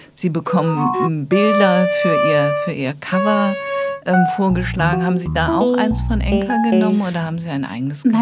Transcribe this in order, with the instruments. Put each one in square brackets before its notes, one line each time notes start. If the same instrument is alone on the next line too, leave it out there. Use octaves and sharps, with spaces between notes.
[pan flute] B4
[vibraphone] A#5 D#6
[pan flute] B3 [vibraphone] F#5 C6 C#6
[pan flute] F#4
[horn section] D5
C#5
[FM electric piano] F#5
A#1
D#2
F#4
D#2
E4
B3
B1
G3
G#5
F#3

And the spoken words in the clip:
Sie bekommen Bilder für Ihr, für ihr Cover ähm, vorgeschlagen. Haben Sie da auch eins von Enker genommen oder haben Sie ein eigenes gewählt?